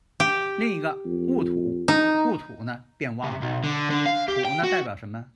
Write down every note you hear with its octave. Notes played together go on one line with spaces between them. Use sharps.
G4
F2
D#4
C3
B1
D3
D3
F5
G4
G5
F#4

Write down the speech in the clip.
另一个戊土。戊土呢变旺了，土呢代表什么？